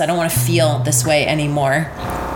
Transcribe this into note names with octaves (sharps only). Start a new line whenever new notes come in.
B2 B3